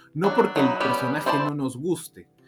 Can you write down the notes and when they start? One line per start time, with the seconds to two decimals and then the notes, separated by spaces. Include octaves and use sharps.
0.24 F#3 D4
0.56 F#3 D#4 E4
0.80 G3 B3 C#4 G4
1.26 E4 C5 D5 G5 A5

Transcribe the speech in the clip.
No porque el personaje no nos guste,